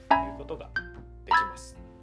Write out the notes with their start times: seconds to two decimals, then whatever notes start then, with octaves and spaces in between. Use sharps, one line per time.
0.11 C#4 E5 G#5 A#5 B5 G#6
0.76 G6
1.31 A#5 B5 E6 G#6 A6